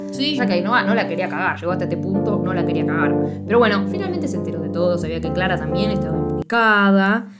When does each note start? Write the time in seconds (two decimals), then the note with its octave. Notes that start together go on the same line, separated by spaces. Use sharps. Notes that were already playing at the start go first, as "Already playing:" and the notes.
Already playing: G3 D4
0.15 C3
0.37 G3 D4
0.58 C3
0.81 G3 D4
1.02 C3
1.25 G3 D4
1.47 G2
1.69 D3 F3 A#3 D4
1.91 G2
2.14 D3 F3 A#3 D4
2.36 G2
2.57 D3 F3 A#3 D4
2.80 G2
3.02 D3 F3 A#3 D4
3.24 G2
3.46 F3 G#3
3.69 G2
3.91 F3 G#3
4.13 G2
4.35 F3 G#3
4.58 G2
4.80 F3 G#3
5.02 D#2
5.24 D3 F3 G#3 C4
5.46 D#2
5.68 D3 F3 G#3 C4
5.91 D#2
6.13 D3 F3 G#3 C4